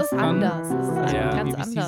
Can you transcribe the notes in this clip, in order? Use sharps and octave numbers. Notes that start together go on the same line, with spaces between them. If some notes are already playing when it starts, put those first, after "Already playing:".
Already playing: D5
C3
E3 B4
E3
C3 F#4
E3
F#4
D2
F#4
D2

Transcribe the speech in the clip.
es ist ran. anders. Es ist Also Ja. an die ganz anders.